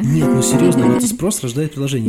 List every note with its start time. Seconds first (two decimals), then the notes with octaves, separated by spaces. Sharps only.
0.21 G3 C4 F4
0.51 C3 F3 A#3
0.81 F#3 B3 D#4